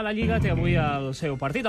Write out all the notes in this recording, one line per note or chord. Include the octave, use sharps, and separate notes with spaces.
E2 F3
F1
A2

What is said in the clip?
la Lliga, té avui el seu partit.